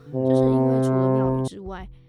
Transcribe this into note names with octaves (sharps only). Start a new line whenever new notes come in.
C3